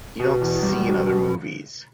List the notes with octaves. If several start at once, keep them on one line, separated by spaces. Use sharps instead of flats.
B2
E2
G3
B2
B2